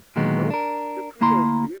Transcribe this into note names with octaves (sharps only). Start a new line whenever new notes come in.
A#2 D3 D#3 F#3 G#3 B3
D4 A#4
D2 A#3 E4 A#5 C6